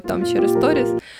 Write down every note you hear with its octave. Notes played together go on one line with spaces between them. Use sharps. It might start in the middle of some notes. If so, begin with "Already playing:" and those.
A#3 F4
A#2 F4
A#2 G4
A#1 A#4
A#3 F4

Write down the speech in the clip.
там через сторіс.